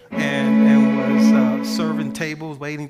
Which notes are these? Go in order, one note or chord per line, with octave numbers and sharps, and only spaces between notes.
A3 C#4 B4